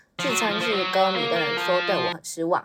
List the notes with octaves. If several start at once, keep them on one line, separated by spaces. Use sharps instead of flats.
F3
F#3
F3
F3
F3
F#3
A#3
A#3
F3